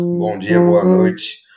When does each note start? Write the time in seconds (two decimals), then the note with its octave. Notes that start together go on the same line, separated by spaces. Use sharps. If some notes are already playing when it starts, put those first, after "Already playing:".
Already playing: F3
0.50 F3
0.83 F#3